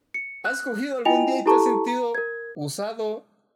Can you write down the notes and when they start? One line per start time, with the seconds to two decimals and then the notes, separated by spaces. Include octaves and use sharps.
0.14 C#7
0.45 F#6
1.05 E4 F4 D#5 G5 G#5 F7
1.46 E4 G4 A4 A5 A#5 C#6
1.88 A#5
2.15 A#4 G#6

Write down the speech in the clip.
¿has cogido algún día y te has sentido usado,